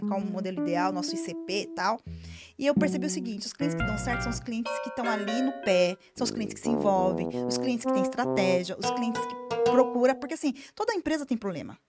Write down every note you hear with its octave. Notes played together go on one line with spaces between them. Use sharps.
G#3
D4
E4
E2
F#3
E3
A1 B2 F#3 F5
G4 F5
C5 D5 A#5 C#6
B3 G4 D5 D#5 F6 A6
G#4 C#5 F5
F#4 C5
G#1
D2
E2
B2
C4
C3
B3
B4
A#3
B3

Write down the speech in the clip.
Qual o modelo ideal, nosso ICP e tal. E eu percebi o seguinte: os clientes que dão certo são os clientes que estão ali no pé, são os clientes que se envolvem, os clientes que têm estratégia, os clientes que procura, porque assim, toda empresa tem problema.